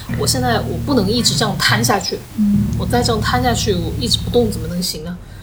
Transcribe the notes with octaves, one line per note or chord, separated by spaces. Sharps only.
D#2 A#2 F3 A#3
G#1 C3 A3
B2 D3 F3 B3
G2 A#2 C#3
A1 D2 A#2 F#3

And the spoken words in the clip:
我现在我不能一直这样瘫下去，嗯我再这样瘫下去，我一直不动怎么能行呢？